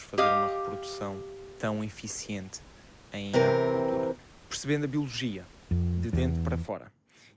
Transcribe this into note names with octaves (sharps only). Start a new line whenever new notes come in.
G4 D#5 F5
C3 E3 C4 A#4
F2
E2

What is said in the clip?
fazer uma reprodução tão eficiente em aquacultura. Percebendo a biologia, de dentro para fora,